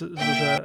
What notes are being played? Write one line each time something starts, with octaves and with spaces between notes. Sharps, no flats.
A#2 E5 G5